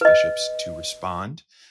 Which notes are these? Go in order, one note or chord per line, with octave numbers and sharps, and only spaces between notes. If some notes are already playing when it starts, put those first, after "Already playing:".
B4 D#5